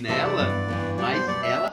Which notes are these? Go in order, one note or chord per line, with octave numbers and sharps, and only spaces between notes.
C3 E3 G3 D4 A4 E5
D5
G2 E3 B3
G2 E3 B3
B2 G3 B3 D5
C5
B2 G3 B3 D5
E5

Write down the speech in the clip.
nela, mas ela